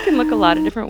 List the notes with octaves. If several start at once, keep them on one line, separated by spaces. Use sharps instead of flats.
D#4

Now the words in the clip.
can look a lot of different